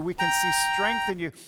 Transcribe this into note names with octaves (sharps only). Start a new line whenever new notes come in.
G5 A#5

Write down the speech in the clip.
We can see strength in you.